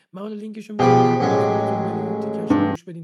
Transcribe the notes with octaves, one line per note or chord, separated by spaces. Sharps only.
B2 F3 G4 G#4 G5 B5
A1 F#3 G#3
G2